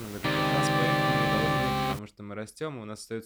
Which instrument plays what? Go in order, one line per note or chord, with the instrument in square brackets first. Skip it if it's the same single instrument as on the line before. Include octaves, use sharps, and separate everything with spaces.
[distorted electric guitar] C#2 [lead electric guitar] D#3 [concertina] C4 G4 [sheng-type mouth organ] D5